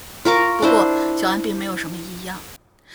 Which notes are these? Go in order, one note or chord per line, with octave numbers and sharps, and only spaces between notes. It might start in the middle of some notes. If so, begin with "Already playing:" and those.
F4 A#4 C#6 D6
D4 E4 C5